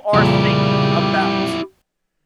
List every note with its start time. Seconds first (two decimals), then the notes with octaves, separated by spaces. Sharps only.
0.14 F2 A#2 C#3 G3 E4 G4